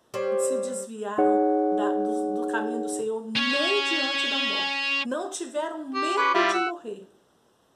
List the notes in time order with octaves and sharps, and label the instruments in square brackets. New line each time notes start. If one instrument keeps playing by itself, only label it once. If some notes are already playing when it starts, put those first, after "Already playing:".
[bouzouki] G3 C5 C#5
[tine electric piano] D#4 G#4 C#5 F#5
[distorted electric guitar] C#4 C#5
[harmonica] G4
C#4 B4 D6
G3 E4 F4
F#5 E6